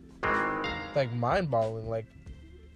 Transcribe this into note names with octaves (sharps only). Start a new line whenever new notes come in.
G#1 D#3 E3 G#3 C4
F5 A#5